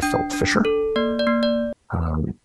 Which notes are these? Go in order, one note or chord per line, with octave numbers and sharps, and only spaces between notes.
D4 G5
D4
A4
A#3 D5
D5
A#3
D5